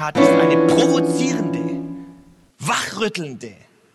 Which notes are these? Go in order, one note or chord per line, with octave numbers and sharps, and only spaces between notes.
E3 F3 B3 C#4 D4 E4